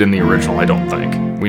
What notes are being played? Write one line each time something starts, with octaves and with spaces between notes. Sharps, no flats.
D#2 D#3 E3 G3 A#3 E4
F3 F4
C3 F3 A3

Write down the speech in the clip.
in the original, I don't think. We